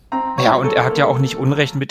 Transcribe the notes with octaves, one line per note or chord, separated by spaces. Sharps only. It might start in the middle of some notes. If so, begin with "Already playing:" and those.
C4 A#5
C#5
F#3
A4
A#3